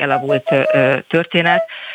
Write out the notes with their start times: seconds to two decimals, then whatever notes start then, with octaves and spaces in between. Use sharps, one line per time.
0.10 F#5
0.29 D#5
0.46 E5
0.64 D#5
1.47 F#5
1.54 E5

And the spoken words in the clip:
elavult történet.